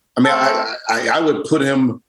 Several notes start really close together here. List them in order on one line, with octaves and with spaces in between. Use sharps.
A4 C4 A3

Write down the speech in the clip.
I mean, I I, I would put him.